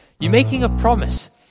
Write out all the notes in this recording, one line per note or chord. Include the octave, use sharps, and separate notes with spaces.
A2
B1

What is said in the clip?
you're making a promise.